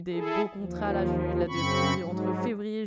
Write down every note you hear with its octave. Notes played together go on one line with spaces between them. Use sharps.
E4 G#4 A4
D#2 F3
F#2 C#3 C4 B5 C#6
G#2 F#3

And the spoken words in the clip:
des beaux contrats. Là, là depuis entre février